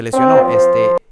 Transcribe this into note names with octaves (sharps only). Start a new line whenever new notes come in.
C4
F3